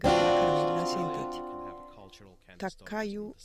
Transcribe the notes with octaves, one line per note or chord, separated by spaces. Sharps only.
C4 D4 F4 F#4